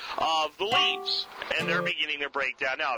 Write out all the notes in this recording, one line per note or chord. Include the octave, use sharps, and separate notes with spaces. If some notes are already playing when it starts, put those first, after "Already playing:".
G4 F#5 C#6
D3 F3 D4